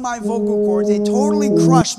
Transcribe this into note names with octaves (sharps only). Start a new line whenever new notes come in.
G#3
G#3
E3